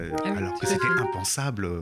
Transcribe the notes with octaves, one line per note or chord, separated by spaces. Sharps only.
D#4 A#4 G5
F4 G#5
F#4 G4 C#5 F5 A#5
C6 F6 G#6
G5 A#5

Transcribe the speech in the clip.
Ah oui, alors que c'était impensable